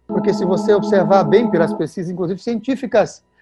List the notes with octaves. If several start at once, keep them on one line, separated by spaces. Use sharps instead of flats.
G#3 A3 E4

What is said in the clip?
Porque se você observar bem pelas pesquisas, inclusive científicas,